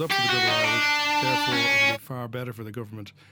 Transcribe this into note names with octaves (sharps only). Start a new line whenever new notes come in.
G4
F#4
D#4
D4
C#4